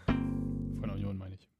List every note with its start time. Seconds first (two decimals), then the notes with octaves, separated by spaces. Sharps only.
0.08 G1 A#3 C4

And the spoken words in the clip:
von Union, meine ich.